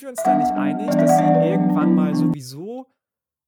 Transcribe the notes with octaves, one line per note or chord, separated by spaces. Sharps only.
E5
G3 B3 D4 F#5
G3 B3 D4
E3 G3 B3 D4 D5
E5
F#5
E3 G3 B3 D4 D5
B4
F#3 B3 D4
D4
F#3 B3 D4 E4
E3 B3 D4